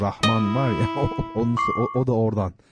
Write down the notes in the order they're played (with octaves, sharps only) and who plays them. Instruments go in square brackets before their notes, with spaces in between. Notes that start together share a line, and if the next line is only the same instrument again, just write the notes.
[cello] E4 [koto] D#5
[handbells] C#6 D6 C7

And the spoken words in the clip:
Rahman var ya o, o, o da oradan.